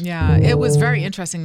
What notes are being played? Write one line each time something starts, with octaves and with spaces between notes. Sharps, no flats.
F2
D#3
G#2
D3